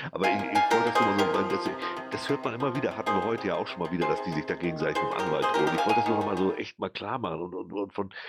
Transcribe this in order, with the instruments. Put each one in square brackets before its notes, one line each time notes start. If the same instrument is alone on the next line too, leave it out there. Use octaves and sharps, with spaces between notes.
[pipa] C3 F5 G#5
A#3
G3 F5 G#5
A#3 G4 A#4
A#3
G#4 C5
A#3
C3 G4 A#4
F3
F3
C3
F3
C3
C3
C3
C3
F3
C3
C3
A#3 G#4 C5
C3
G3
C3
C3
C3
C3 G#4 C5
C3
C3
C3
D#3
G#3
C#3 G#4 C5
C#3
G4 A#4
C#3
A#3 G#4 C5
G4 A#4
C#3
G4 A#4
G3 F5 G#5
A#3 F5 G#5
D#3
G3
G3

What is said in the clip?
Aber ich, ich wollte das nur mal so, weil das, das hört man immer wieder, hatten wir heute ja auch schon mal wieder, dass die sich da gegenseitig mit dem Anwalt drohen. Ich wollte das nur noch mal so echt mal klar machen und, und, und von,